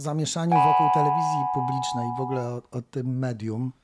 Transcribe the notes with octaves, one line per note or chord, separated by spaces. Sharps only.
F#5 G#5 B5